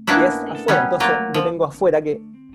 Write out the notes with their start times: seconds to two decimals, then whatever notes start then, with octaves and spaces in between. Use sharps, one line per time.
0.07 A#3 B3 C#4 D4 E4
0.68 F#3 G3 B3 C#4
1.00 F#3 A#3 F4
1.34 F3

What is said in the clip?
y es afuera. Entonces, yo tengo afuera que